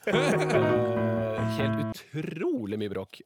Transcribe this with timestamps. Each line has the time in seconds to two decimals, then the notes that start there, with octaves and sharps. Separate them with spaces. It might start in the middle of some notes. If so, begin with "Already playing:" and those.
0.12 D#3 F#4
0.33 D#3 F#4
0.54 A2 F#4
0.62 D#4
0.69 F#4
0.75 A2
0.96 A2
1.17 A2
1.38 A2
1.59 A2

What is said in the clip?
Uh, helt utrolig mye bråk.